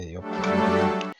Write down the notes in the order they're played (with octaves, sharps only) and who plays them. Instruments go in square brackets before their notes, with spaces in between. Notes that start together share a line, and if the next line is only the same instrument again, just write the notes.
[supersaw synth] F#3 G3 A3 D4 A4